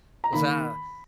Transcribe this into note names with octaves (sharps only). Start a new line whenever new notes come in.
A#5
D#3 A#3 B5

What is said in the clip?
O sea,